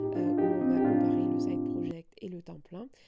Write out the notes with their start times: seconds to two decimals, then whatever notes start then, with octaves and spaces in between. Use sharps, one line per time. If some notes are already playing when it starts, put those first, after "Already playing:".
Already playing: A2 D#4 G4
0.15 D4 F4
0.38 D#4 G4
0.61 C4 D#4
0.77 G4
0.84 A2 D4 F4